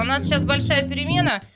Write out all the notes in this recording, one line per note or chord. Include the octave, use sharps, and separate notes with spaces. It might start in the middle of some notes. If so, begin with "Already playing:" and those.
Already playing: F2
E2 G2
F2 A2
F2
B2 D3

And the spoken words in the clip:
У нас сейчас большая перемена.